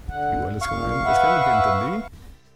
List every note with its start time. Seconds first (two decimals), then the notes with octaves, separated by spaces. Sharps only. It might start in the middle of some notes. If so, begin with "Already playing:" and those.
0.10 D3 F#5
0.61 A#2 F5 C#6
1.05 B4 E5 F#5